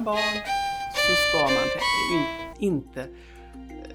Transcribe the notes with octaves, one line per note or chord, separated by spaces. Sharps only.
G#4 D#5
G5
D5
C5 D5
B5 C#6
E4